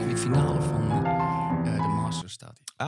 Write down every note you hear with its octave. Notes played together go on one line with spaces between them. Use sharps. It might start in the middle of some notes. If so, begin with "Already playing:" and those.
Already playing: A1 A2 F3
E1 D2 D3 F3
C2 C3 E3 G#5
F5 A5
A5 C6
E2 C3 E3
G#5 B5